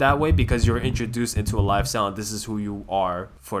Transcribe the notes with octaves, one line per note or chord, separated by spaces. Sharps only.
G2
G2
F2
G#2
B2
G2
F2
G#2
B2
G2
G#2
G2
B2
C3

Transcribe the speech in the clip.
that way because you're introduced into a lifestyle and this is who you are for